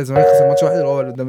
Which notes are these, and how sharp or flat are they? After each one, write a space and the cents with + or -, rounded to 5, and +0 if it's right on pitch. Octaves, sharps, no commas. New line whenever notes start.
A#4 +0 C#5 +0 F#5 -35